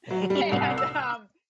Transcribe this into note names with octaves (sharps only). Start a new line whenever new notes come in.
F#3
G3
C2
E6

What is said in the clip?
and um,